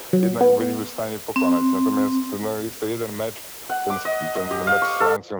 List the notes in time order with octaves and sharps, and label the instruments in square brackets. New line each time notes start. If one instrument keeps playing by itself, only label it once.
[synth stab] F#3
B3
[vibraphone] C4
[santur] F#5
D6
D#5
D#5
G4
F5
C#6
A4